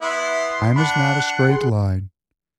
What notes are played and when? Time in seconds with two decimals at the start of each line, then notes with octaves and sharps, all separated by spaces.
0.02 B3 E4 C6
0.76 D4 F#5 B5
1.49 G#4 C6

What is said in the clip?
Time is not a straight line.